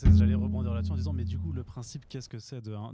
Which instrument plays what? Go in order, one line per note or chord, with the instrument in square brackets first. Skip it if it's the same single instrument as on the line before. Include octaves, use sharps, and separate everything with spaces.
[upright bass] F2 G#3